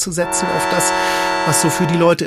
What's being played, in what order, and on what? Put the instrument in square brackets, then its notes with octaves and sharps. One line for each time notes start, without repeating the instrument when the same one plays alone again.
[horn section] F#3 E4 A#4 A5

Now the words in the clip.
zu setzen auf das, was so für die Leute